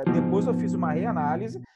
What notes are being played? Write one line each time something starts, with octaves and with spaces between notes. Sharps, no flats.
G#2 B2 F3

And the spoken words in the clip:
depois eu fiz uma reanálise,